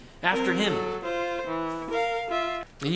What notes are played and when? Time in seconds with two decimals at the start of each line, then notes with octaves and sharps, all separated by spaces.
0.32 C4 A#4
0.64 F#3 A4
1.04 F4 C5
1.47 E3
1.90 A#4 F5
2.30 F4 E5